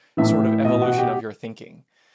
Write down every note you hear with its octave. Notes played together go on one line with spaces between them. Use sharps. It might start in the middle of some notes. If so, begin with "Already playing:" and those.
A2 E3 E5
B2 D#5
F#4
G4